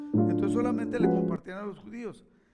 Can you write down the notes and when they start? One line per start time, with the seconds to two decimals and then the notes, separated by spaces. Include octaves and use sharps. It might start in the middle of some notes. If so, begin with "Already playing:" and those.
Already playing: D4
0.13 A2 F#3 A3 D4 F4
1.00 F3 G#3 C#4 F#4 B4